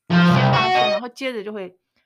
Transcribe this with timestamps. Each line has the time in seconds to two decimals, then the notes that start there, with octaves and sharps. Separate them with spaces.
0.11 F3
0.31 C2
0.53 F#4
0.75 D#5